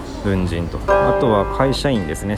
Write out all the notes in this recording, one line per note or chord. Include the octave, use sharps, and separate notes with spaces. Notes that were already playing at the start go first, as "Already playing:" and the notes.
G3 C5 G#5